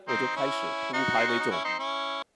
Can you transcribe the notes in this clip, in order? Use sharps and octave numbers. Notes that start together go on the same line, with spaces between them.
C4 D#4
C#4 E4
D#4 F#4
C4
C#4
D#4
C#4 E4
C4 D#4
C#4 E4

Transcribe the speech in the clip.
我就开始铺排那种。